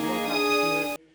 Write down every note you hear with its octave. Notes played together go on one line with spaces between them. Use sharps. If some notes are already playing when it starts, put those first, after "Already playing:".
Already playing: A#3 D#4 G#4
D4 G#4 D#6